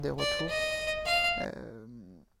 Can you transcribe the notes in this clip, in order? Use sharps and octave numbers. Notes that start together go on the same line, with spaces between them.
D5
D#5
F5